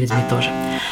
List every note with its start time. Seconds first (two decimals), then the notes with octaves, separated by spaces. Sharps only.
0.10 A2
0.15 C3 F#3 C4 D#4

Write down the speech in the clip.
людьми тоже.